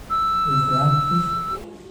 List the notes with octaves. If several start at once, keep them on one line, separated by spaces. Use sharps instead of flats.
E6